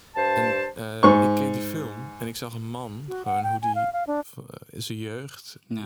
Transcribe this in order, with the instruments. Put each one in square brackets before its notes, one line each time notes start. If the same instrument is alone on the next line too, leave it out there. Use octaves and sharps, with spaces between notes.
[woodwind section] G2 C5 A5
[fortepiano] G#2 C#6
[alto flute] F#4
F#5
G5
G#5
F5
F5
D4